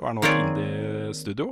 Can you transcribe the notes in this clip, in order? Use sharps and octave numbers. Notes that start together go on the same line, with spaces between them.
D#3 A#3 C4 G#4 C#5 D5